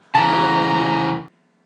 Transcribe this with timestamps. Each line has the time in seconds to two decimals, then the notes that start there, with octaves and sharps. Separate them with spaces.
0.15 C#3 E3 A5 A#5